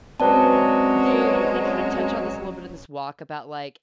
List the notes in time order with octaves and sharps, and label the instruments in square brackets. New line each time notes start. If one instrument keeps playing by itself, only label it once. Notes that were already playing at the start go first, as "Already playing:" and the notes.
[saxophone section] F#3 G#3 C#4 [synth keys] C4 B4 C5 [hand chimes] D5 A5